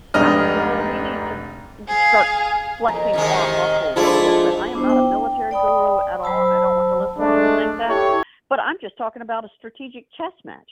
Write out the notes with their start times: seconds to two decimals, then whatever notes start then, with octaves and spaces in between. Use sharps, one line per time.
0.14 F1 G#2 D4 D#5 F6
1.88 G#4 F5
2.88 F2 A#4
3.13 C3 D#3 G#3
3.96 F3 G#3 A3 D4 E4 F4
4.74 B3 D4 E4 C5
4.89 G5
5.51 D5 G5 B5 D#6
6.23 F#3 C5 A5 B5 E6
7.18 G#3 A3 D4
7.89 E4 G4 A4 C#5